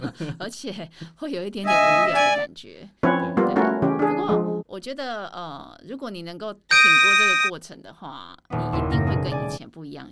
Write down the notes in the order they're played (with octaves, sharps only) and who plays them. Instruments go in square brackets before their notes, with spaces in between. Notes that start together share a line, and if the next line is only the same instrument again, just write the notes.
[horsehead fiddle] D#5 E5 [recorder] G#5
[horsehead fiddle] D5 [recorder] G#5
[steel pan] F3 C4 C#4 E4 B4 C#5
G3 A#3 B3 F4
A3 C#4 E4 F#4 A#4
C#3 E3 C#4 G4
D4 G#4
F3 G#3
[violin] D#6 A#6 [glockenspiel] G6 D7
[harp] D#1 B3
F#1 D#2 E4 C6 E6
F#2 A2 C#3 A#6
E1 G#3 G#4
D5 G#5